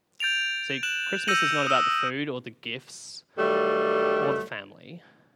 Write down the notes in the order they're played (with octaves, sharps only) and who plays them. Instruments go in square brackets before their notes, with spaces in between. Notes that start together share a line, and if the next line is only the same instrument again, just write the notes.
[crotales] G6 A6 D7 F7
F#6 E7 F#7
E6 G6 A#6 C#7 D#7 F#7
D#6 E6
[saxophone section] G2 D#3 F#3 G3 A3